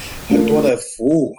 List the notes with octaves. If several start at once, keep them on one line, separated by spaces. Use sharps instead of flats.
A3 D4 F4 A#4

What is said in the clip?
很多的服务。